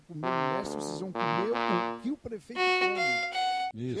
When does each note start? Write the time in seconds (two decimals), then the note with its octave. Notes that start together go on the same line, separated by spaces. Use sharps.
0.23 C3
0.62 D2
1.15 A#2
1.51 A#2
2.56 F#4
2.96 F5
3.33 F#5